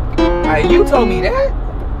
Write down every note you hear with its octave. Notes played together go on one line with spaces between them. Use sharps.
F3 E4
A2 D#4
F#4
C#4 F4
A#3 F#4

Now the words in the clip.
Like, you told me that.